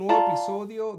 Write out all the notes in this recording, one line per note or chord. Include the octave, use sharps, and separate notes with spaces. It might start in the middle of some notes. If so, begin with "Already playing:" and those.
F4 D5 A5 A#5